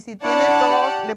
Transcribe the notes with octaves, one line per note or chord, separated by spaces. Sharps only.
D4 E4 C#5 D5 F#5 A5
G4